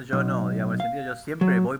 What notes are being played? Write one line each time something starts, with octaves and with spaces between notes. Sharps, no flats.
B1
F5
F#3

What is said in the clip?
yo no, digamos, en el sentido yo siempre voy